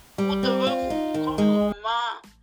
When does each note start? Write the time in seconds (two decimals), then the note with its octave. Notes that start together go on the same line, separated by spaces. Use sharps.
0.18 G3
0.43 C4
0.67 F4
0.90 D#4
1.14 D#3
1.38 G#3